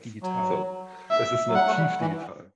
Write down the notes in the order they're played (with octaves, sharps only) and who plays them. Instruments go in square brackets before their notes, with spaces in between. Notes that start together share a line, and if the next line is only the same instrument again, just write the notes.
[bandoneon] F#3
[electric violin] E5
[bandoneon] F#3
[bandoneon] G3 [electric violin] F#5
[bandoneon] A3
G3
E3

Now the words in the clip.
digital. So. Es ist nativ digital.